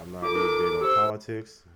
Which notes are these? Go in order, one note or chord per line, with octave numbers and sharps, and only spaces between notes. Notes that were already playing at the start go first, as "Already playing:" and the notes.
F4 A4 D6
D#4 A4 A#4
G4 C5 E6